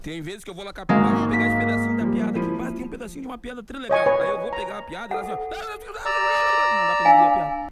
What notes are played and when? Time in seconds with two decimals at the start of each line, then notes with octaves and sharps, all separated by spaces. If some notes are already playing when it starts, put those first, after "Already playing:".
0.89 G#1 G#2 G#3 A#3 F#4
1.33 A#3 B6
2.00 F3 G3
2.35 F3 E4 D#7
3.90 C#5 D#5 G#5 C#6
4.06 B4 C#5 G#5
4.53 A#5
5.11 A4 F#5
6.05 D5 A#5 E6
7.05 D4 F5 G#5